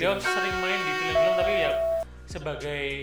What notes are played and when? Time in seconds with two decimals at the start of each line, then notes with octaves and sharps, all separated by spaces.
0.24 F#4 F6 G6 C#7
1.15 E5